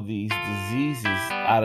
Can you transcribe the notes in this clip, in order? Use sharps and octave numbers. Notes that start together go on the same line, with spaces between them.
F4 A4
E4 G4
G3 B3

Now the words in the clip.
these diseases out